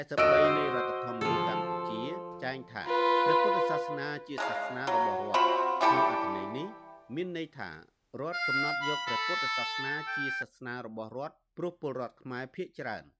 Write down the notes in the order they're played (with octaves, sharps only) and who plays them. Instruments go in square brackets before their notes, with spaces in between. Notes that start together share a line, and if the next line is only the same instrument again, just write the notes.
[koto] F#4 [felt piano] D#5 E6 D7
[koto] C5
F3 A4
[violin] F4 B4
[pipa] G#3 A#4 F5
F#3
C4 F4 F#4 B5
E3 G3 G4 A4
[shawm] F5
B5
A4
G5